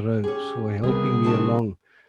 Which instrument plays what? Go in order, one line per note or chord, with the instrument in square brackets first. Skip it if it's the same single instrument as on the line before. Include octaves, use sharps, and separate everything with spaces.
[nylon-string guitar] C#4 G#4 [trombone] G4
[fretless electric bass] C3 G3 [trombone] B3 [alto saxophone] G#4 [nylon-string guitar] A#4
[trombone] D#3 [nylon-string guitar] C4 F#4 A5